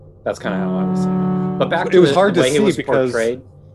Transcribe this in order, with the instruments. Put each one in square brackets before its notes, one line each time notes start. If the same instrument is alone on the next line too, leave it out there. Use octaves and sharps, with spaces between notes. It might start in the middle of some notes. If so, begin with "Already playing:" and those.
[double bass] D3 F#3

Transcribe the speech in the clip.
That's kind of how I was seeing it. But back to it was the, hard to see because, portrayed.